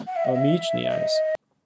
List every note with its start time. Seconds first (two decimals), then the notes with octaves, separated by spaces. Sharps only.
0.07 F#5
0.16 E5
0.25 D#5
0.33 E5
0.89 D#5